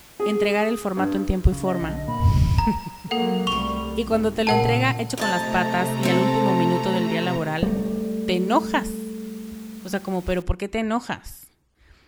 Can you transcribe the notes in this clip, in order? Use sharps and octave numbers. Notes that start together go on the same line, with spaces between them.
G#4
G2
C#3
D#5
B1 D3
G#1 A#2 A#3 B5
A#5
F#3 G#3 A#3 A4 F#5
C2 G3 A3 C#6 F7
G#1
A#2 C#3 A#4 F#5 A5
F2 C3 A3 D#5 A5 A#5
C4 A4
G3 A3